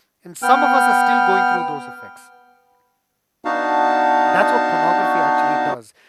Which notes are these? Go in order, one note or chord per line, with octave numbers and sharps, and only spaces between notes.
B3 G5 F6
B3 D4 D#4 F#4 F5 A5